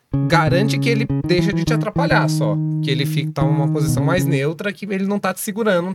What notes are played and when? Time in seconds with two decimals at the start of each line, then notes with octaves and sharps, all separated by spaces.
0.14 C#3
0.33 D#3
0.47 B2
0.52 C#3
1.10 C#3
1.24 D#3
1.39 E3
1.53 E3
1.67 D#3
1.96 E3
2.11 D#3
3.41 D#3
3.88 B2
3.98 C#3
4.18 C#3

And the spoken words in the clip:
garante que ele deixa de te atrapalhar só. Que ele fica tá numa posição mais neutra, que ele não tá te segurando, não